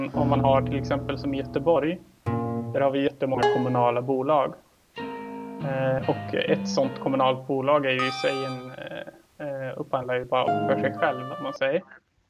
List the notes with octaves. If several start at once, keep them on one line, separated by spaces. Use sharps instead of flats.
B1 E2
A#2 C#4
G#4
G#3 C4 A#4
D3 D#3 B3 D#4
G#2 G#3 G4 D#5 F5
G3 B4
G#3 A#4
G5 D6 D#6
A2 D#3 G#3 F5
D5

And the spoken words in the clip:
om man har till exempel som i Göteborg, där har vi jättemånga kommunala bolag. Eh, och ett sådant kommunalt bolag är ju i sig en eh, eh upphandlar ju bara för sig själv om man säger.